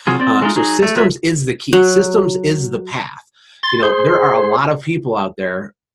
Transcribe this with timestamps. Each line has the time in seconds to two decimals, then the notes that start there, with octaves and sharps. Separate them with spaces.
0.07 C3 F#3 F4 G#4
0.20 C4 D5
0.42 F#3 G#3 A3 C4 D#4 F4
0.55 F#3 D#4 G#4
0.82 A3
0.96 F#3 F4 B4 E5
1.73 F#3
3.63 C6 A6
3.83 G#4 C5 C6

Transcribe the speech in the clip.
Uh, so systems is the key. Systems is the path you know there are a lot of people out there